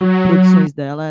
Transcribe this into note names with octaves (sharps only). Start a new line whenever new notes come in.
F#3